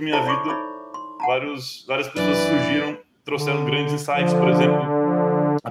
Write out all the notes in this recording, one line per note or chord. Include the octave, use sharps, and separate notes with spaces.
E4 A4 C5 E5 A5 A#5
C#5 D5 B5 C#6 D6
D#4 C#5 E5 B5 D6
C6
F#5 A5 A#5
F#2 E3 D4 B4 D5
D3
D3 F3
F3